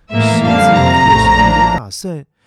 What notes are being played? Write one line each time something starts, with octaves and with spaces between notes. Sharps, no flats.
A2 E3 A#3 E5
F2 D3 G3 A#3 D4 F5
F2 C3 F3 A#5
A#1 A2 F3 A3
A2 F3 A#3 D4